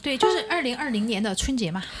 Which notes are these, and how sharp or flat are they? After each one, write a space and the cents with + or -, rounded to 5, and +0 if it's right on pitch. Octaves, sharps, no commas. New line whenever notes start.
A4 -30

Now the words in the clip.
对，就是二零二零年的春节嘛。